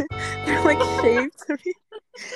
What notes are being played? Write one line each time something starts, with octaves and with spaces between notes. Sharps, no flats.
G1 A4 F#5 E6
F#1 E2 A#5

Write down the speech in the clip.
they're like shaved to.